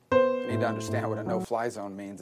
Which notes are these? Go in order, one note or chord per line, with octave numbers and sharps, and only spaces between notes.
B3 C5
A2
A2
F#3